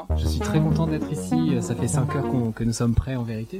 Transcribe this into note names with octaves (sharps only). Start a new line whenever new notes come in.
D#2
D#2
G#3
D#3
D#2
D#2
F#2
F#2
B3
F3
F#2
F#2
D3
F4
A#3